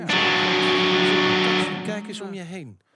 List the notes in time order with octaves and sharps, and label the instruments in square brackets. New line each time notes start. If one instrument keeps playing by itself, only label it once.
[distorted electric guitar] F#3 D4